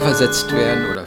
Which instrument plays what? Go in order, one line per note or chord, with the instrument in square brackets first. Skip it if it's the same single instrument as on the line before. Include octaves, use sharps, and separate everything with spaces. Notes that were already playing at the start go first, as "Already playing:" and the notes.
Already playing: [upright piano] D3 G#3 D4
[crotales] F#6
[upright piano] D3 G#3 D4 [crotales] A6
[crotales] B6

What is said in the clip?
versetzt werden oder